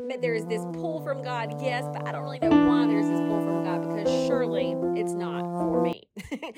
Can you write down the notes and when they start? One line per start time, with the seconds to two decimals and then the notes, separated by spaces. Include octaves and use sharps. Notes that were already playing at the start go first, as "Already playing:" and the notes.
Already playing: B3
0.20 E3
0.45 F3
0.71 E3
0.97 D3
2.40 D3 E4
2.51 E3 D4
4.05 C4
4.30 B3
4.57 C4
4.82 F3 F4
5.60 E4
5.74 B3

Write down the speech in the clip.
there is this pull from God, yes, but I don't really know why there's this pull from God because surely it's not for me.